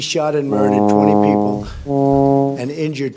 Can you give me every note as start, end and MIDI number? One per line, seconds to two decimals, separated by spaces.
0.51 1.62 44
1.88 2.59 49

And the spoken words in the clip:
shot and murdered 20 people and injured